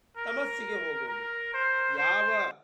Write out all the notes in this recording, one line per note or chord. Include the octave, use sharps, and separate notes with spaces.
A#4
A#4
C5
C5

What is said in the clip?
ತಮಸ್ಸಿಗೆ ಹೋಗೋದು. ಯಾವ